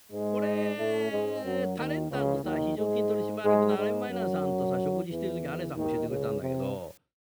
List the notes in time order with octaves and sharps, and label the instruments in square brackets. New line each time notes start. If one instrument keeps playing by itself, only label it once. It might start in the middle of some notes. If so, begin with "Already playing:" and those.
[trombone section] G#2 G#3
A2 A3
G#2 G#3
F#2 F#3
D#2 D#3
C#2 C#3
D#2 D#3
G#2 G#3
G#2 G#3
G#2 G#3
F#2 F#3
E2 E3
D#2 D#3
C#2 C#3
C3